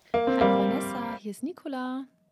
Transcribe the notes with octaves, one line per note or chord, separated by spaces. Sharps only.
A#3
C4
G3 A#3